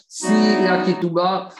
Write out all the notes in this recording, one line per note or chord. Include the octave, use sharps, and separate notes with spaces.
F#3 G3 A3 B3 D#4 F#4